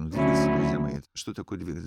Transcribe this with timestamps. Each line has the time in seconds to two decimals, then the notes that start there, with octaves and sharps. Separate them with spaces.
0.12 D2 D3 F#3 C#4 E4